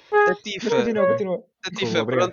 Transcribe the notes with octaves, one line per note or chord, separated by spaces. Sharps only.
G#4
A#4
C#5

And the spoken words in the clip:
A Mas Tifa, continua, ok. continua. a Cool, Tifa, obrigado.